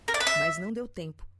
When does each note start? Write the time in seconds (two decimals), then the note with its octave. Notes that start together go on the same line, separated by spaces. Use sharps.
0.08 A#4
0.14 D5
0.20 B4
0.27 E5